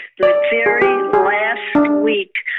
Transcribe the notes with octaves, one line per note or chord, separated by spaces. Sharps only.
D5
G#4
G4
G#4
D4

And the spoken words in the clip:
the very last week